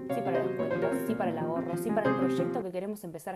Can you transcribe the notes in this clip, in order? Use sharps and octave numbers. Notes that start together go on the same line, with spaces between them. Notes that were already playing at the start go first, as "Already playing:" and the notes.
Already playing: F#3 C4
C3 C#5 F5
C3 F5
C5 D#5
F#3
A#2 C#5
F3 C5
A#4 C#5
C4
A#2
A#2
F3
C4
F3
G#3
C3 G#4 C5
C4
F3